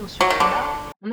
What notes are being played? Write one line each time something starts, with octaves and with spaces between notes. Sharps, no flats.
F#3
D#3
D3